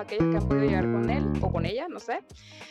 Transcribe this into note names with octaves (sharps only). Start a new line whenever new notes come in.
E3
B1
C#3
D#2
A#2
D2
E1
F1